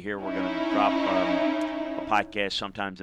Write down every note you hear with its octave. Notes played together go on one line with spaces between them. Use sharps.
C#4 D#4 E4